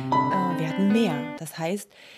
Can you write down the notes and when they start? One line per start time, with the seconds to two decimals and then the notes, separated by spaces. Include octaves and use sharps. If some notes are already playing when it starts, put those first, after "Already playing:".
Already playing: C3
0.12 D3 B5
0.31 C4
0.50 D#4
0.70 D4
0.90 B3
1.10 D4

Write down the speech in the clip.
äh, werden mehr. Das heißt,